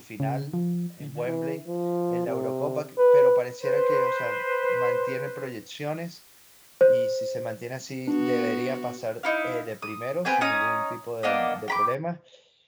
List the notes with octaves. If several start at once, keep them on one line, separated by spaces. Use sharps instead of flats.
C#3
F3
E3
F3
C3
B4
B4 C5
C5
B3 D4 F#4
D#4 E4 F5
D#6
B3 C4 G#5 G6
C#4 D#4 D#6
A#3 B3 D4 D#5
G5 B5 D6